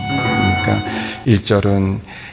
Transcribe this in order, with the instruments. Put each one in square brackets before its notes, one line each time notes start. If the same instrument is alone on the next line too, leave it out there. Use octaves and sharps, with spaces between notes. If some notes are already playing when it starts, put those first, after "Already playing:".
Already playing: [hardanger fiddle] F#5
[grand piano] C#3
B2
A2
F#2
G#2
A2